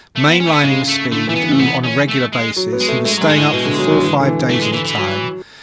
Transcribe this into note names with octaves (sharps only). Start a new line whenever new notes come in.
A3
B3
C#4
A3
B3
C#3 G#3
A3
D3 A3
E3 A3
B3
E3
A3
B3
C#4
A3
G#3
F#3
B3
G#3
A3
G#3 A3
F#3 G#3
G#3
A2
B2
D3
F#3
F#3
D3
E3
D3
E3
E3 A3
G#3
E3
E3
F#3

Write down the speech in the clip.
mainlining speed mm. on a regular basis. He was staying up for four or five days at a time.